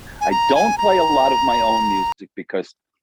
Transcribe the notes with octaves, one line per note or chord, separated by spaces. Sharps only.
G#5
A#5
G#5
A#5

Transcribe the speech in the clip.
I don't play a lot of my own music because